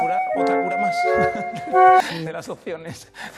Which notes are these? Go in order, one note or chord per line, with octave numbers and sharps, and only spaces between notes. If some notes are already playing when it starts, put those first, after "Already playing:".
Already playing: F#5
D#5
C#4 A4 C5 F5
F#4 A4 C#5
F#4 C5 F#5